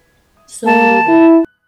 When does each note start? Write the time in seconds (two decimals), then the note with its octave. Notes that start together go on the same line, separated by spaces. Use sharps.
0.66 A#3 A5
1.09 E4